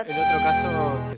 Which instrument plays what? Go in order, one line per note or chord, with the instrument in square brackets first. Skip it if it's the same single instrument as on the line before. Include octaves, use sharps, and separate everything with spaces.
[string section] E2 B2 G#3 G5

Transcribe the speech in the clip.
el otro caso que